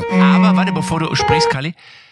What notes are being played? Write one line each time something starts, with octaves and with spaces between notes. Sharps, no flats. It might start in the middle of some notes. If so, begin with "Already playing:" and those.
Already playing: A#4
F#3
G#4
A#4